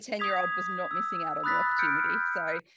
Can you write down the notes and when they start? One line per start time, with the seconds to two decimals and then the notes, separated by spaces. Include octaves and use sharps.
0.19 D#6 G#6 B6 F7
0.91 E6
1.44 B5 D#6 F#6 A6 B6
1.79 F6 G6 A6 C#7 D7